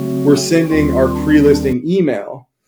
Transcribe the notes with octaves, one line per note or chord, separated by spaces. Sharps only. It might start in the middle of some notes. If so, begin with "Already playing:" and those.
Already playing: C#3 F#3 A3 C4 F#4
D#2 D#3 G3 C4 F4
D4